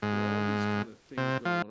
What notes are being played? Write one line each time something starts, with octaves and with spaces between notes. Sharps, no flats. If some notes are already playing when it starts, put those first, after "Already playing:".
G#2
C3
F3